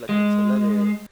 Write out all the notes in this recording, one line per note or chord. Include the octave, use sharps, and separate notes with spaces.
G#3